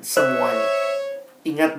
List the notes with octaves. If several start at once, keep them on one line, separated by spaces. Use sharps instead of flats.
C5 C#5 E5